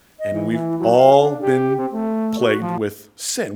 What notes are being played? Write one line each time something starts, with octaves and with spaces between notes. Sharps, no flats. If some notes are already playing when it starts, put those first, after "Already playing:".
D#5
E3
E3
F#3
F5
D4
G4
C4
A3
F#4
F3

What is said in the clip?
and we've all been plagued with sin.